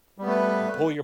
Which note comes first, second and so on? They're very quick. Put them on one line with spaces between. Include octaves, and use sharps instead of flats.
G3 B3 A3 B4